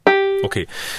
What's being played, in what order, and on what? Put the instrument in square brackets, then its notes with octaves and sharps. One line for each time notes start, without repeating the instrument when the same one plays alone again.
[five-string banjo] G4